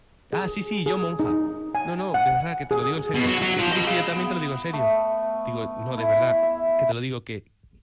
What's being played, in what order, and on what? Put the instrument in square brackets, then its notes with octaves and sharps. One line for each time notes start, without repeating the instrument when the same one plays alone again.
[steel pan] G#4
G#4
D#4
G#5
F#5
G#4
[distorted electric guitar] B2
F#3
F#3
F3
D#5 B5
F5 B5
[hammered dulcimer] B3
A3
E4
E5